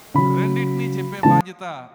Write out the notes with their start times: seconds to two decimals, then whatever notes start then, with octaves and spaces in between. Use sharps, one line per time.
0.14 C#3 F#3 B5
1.23 C#3 E3 G#3 A5